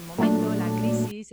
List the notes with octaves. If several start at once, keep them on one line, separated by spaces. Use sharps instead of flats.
A#2 F#3 A3 D4